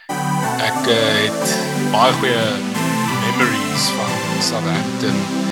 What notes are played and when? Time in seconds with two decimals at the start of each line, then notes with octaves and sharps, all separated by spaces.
0.09 D3 F#3 B3 G5 B5
0.42 B2 A3 C4 F#5 A5
0.75 D3 A3 C4 D5
1.09 E3 A3 C4
1.41 D3 F#3 A3 C4 G5 B5
1.75 D3 G3 B3
2.08 C3 E3 A3
2.41 A2 G3 B3
2.74 C3 E3 A3 C4 A5 C6
3.07 B2 G3 B3 B5 D6
3.40 D3 A3 C4 C6 E6
3.74 B2 G3 C4 B5 D6
4.07 A2 E3 G3 C4 A5 C6
4.40 E3 B3
4.74 B2 G3 C4
5.07 C3 E3 G3 C4